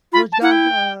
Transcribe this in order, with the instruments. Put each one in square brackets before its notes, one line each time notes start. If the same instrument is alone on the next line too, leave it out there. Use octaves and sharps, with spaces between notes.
[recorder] F4 [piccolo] B5
[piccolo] A5
[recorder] E4 [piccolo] F#5
[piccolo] G5